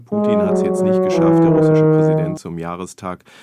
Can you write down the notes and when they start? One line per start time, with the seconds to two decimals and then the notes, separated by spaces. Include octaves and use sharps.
0.12 G#3
0.45 F#3
0.79 F#3
1.13 E3
1.47 D#3